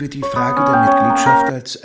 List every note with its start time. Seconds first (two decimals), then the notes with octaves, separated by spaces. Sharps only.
0.22 C#5
0.36 B3
0.56 C#4
0.73 G5
0.87 C#5
1.09 A#3
1.26 A#4